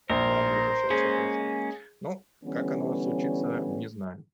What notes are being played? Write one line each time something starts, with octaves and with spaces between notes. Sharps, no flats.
A#1 A#4 C5
G#3 A#3 C#4 G#4
D3 E3 G3 B3 C#4